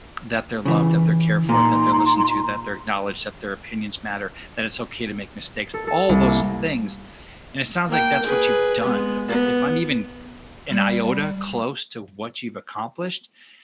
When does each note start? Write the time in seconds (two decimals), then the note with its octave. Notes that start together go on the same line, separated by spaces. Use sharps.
0.65 C#3 E3
1.49 A#2 D#4 A#5 C6
5.74 A4
5.87 A4
6.09 C2
6.22 A#3
7.88 A#3 G5
8.24 G#4 B4
8.82 G#3 B3
9.28 B3
10.70 G3